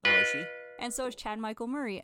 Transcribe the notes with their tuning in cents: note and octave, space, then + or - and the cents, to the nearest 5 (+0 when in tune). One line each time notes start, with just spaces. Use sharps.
F4 +0 B4 -20 D#5 -30